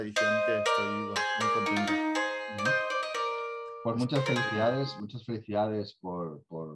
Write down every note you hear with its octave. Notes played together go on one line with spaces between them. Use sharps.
C5 D#5
A#4 D5
G#4 C5
A#4 D5
D#4
F4
D#4
G#4 C5
D5
C5 D#5
D5
D#5
A#4 D5
C5
A#4
G#4 C5